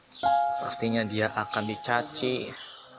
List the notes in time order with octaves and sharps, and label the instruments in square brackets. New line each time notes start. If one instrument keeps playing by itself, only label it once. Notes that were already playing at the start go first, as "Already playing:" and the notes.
[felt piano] F5 G#5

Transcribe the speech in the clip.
pastinya dia akan dicaci